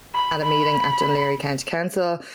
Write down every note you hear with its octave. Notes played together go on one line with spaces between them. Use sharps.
B5
B5